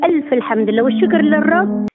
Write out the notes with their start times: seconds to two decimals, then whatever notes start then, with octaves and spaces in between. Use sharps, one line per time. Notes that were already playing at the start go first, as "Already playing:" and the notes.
Already playing: D4
0.60 C#4
0.82 A3
1.05 G#3
1.51 G#3
1.66 B3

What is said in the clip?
ألف الحمد لله والشكر للرب.